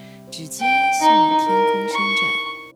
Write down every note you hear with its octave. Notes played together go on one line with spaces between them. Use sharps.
G5
D#4
A#4
C#6